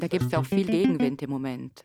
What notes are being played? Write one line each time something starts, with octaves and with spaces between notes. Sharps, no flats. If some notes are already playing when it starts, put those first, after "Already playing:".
B2
C3
G3
A3
C4
B3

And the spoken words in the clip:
Da gibt es ja auch viel Gegenwind im Moment.